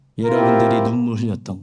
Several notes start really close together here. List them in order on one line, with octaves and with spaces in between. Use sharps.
A#4 F4 E4 C4 G4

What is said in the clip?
여러분들이 눈물 흘렸던